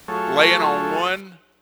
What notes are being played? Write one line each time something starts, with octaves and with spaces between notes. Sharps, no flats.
F#3 A3 F4 G#4 A4 C#5